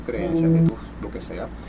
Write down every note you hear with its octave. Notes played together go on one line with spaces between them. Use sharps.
F3
E3